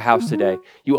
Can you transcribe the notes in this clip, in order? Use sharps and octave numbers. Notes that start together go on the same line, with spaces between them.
F#4
A#3
D#3
D#4
F#4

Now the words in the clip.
house today." You